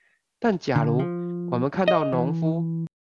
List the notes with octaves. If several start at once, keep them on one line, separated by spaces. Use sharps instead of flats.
D3
F3
D#5
E3